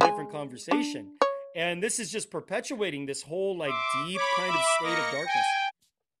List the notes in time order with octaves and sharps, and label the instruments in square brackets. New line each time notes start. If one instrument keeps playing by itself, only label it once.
[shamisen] G#3 B4 G#5
D4
C#5
[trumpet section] E5 C6 D6
[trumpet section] C#5 [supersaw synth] B5 D6
[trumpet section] E5
[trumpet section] A#3 A#4 D#5 [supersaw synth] A#6 C#7
[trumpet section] G5 [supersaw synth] G#5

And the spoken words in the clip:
different conversation. And this is just perpetuating this whole like deep kind of state of darkness.